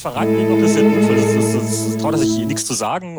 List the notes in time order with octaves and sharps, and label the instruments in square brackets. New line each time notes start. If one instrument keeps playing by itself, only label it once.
[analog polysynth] A2 E4 [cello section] G#3 A4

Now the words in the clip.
verraten wir doch, das ist ja doof, weil das, das, das, das traut er sich nichts zu sagen